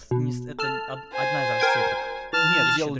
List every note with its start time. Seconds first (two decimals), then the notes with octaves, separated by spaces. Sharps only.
0.11 B2
0.59 A4 A5 F6
1.13 C5 G#5
1.60 A#4 G5 G#6
2.33 E3 A5 F6